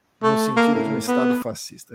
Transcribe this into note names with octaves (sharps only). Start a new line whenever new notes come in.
A3
A#3
A2
B3